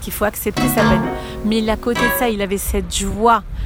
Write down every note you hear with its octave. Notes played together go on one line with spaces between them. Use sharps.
D2 B3 D#4 F#4 E5
D2 C3 A3 A#3
C4 F#4 D#5
E4 G4 C#5